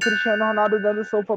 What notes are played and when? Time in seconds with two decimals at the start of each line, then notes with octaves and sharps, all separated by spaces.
0.01 F#6 G6 A6 C#7 F7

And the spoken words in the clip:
Cristiano Ronaldo dando sopa